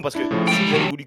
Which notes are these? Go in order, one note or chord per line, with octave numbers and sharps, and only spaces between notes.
D4 E4
A2 C#3 F3
G#3 G5
G3
D#2 F#4